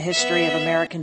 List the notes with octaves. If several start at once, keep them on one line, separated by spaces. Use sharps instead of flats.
B3 E5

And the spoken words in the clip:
history of American